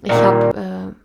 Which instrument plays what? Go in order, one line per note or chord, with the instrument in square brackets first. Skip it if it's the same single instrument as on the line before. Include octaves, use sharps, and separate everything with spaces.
[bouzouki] A#2 [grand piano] D#3 G3 A#3 D4 F4